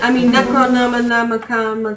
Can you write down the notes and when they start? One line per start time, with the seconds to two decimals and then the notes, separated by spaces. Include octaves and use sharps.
0.19 F3
0.28 A#3
0.37 G3
0.46 B3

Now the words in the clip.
I mean, Necronomicon,